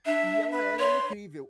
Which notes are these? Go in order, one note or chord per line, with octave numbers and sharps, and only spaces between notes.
D4 E5
B4
C#5 C6